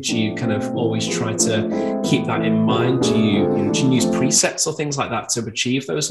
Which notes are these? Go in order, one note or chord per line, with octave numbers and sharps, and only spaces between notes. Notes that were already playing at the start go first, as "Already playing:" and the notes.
A2 F3 B3 D4
B2 A3 C4
A2 E3 A3 C4
F3 B3 F4 G#4
F3 A3 D4 F4 A4
G#3 C4 E4 A4
A2 E3 B3
E3 A3 E4
B2 B3 F4 G#4
B2 A3 D4 G#4
D3 G#3 C4 F4 A4
E3 A3 D4 A4
F3 A3 C4